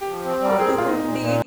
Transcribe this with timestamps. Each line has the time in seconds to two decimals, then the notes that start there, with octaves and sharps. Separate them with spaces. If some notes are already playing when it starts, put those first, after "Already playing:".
Already playing: G4
0.09 F3
0.24 C4
0.41 G3
0.49 A#4
0.56 C4 G#4
0.69 A#2 G4
0.78 F4
0.88 A#2 D#4
1.04 A#2
1.19 A#2